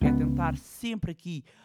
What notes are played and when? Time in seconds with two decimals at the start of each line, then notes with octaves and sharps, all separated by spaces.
0.01 C#2 B3